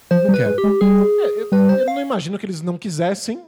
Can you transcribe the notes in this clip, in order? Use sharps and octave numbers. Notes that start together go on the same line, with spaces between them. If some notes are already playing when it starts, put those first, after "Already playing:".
F3 C5
G3
B4
G#3
G4
G#3
G3 G#4
G3 B4
C5
F5